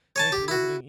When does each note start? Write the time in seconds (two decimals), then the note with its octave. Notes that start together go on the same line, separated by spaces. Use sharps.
0.16 C#5 G#5 A5
0.32 G4
0.48 E4 F#4